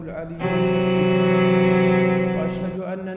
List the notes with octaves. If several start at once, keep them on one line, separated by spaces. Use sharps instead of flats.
C3 E3 F#3